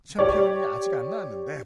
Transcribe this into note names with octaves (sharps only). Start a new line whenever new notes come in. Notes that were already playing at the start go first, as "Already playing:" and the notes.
G4 C#5 D5